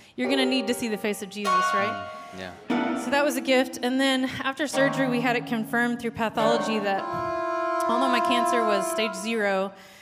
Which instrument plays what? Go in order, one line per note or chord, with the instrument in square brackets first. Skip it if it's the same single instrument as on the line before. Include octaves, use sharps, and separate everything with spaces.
[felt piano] G4 A#4 C#5
[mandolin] D#5 F5 F#5 C#6
[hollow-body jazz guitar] B3 D4 E4 A#4 F5 F#5
[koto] D#3 E3 A#3 C4 C#4 E4
F#3 G#3 A3 C4 D4 D#4
[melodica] E4 F4